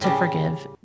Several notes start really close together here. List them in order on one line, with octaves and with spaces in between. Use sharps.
A2 G3 C#3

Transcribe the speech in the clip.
to forgive